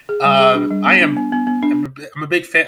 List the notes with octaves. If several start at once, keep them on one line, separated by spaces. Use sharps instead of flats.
G#4
G3
G#4
D4
G3
B3
D4
B3
B3
B3
D4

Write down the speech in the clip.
uh, I am I'm a, bi- I'm a big fan.